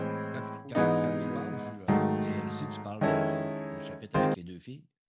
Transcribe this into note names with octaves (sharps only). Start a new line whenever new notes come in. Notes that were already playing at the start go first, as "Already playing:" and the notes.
Already playing: A2 E3 G#3 C4
G#2 E3 G#3 B3 D#4
G#2 D#3 F#3 A3
D#3 G#3 C#4 E4 A4
D#3 G#3 C4 F4